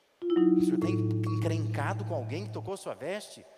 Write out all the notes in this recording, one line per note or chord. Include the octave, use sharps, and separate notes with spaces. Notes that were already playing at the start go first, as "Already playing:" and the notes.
F4
E4
F#3 D#4
A2
A2